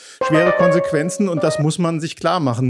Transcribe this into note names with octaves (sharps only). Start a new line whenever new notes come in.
C5
D#5
D5
C#5
D5
D#5